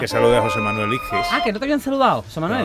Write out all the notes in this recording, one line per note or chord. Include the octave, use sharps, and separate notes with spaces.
D4 C5
D#6
F5 C6